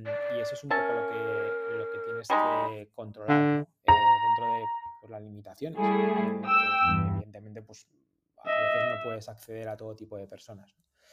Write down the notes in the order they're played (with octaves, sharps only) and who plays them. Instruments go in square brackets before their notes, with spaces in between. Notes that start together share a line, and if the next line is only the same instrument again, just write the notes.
[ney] D5
[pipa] C#4 E5 A5 [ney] A#4
[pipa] G3 G#3 D#4 [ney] B5
[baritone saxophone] D3
[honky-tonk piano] A#5
[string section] G3 A3 E4 G#4
G5 E6
E2 G2
[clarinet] D#5 [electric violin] E5